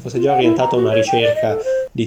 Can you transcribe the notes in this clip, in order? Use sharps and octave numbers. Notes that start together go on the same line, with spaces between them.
F4
F#5
E4
A#5
F#4
C#5
G5
D5
D#5
A4
C5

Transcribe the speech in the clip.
fosse già orientato a una ricerca di